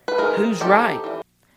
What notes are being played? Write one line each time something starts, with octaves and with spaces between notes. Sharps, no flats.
B4
D#3 G#3 C4 D#4 G#4 A#4
D#3 G#3 C4 D#4 G4 A4
E3 G3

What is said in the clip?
Who's right?